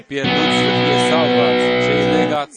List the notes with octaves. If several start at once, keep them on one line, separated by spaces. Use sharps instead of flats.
F#3 B3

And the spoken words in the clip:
pierduți să fie salvați, cei legați